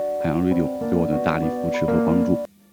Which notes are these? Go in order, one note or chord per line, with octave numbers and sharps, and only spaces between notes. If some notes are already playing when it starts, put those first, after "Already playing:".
Already playing: D4 F#4
D5
C4 B4
A#3 D4
B3 F#4
B3 D5
B4
A#3
D4